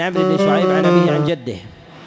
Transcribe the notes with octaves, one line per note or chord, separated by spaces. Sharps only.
F#3
G3
F#3
F3
D3